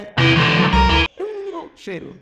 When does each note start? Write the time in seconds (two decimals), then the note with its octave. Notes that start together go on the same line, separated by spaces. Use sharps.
0.18 E2 C3 E3
0.36 C#2 D3 E3
0.58 F#3
0.73 C2 A#4
0.90 D2 E3